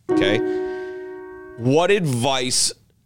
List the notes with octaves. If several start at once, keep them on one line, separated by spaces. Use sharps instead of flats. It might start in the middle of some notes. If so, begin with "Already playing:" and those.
D#4 F#4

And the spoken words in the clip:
Okay. What advice